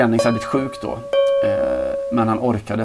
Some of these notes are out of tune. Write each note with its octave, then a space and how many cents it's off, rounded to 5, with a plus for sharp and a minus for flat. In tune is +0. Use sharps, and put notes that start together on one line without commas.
C#5 +30
C#5 -5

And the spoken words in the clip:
Jennings hade blivit sjuk då, eh, men han orkade